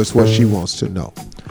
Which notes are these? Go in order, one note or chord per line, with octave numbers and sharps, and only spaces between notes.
A2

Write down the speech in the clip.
Is what she wants to know.